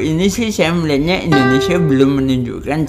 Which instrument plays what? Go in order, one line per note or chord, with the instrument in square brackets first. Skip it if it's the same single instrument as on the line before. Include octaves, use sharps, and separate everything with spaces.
[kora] G4